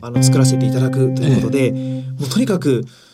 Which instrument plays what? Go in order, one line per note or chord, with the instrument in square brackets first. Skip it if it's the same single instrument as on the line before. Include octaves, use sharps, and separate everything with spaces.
[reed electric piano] C3 [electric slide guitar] C4